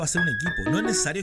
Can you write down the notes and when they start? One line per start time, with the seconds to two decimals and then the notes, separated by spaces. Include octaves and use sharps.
0.17 G#6
0.46 A6
0.66 D#4
0.85 F#4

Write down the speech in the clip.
va a hacer un equipo. No es necesario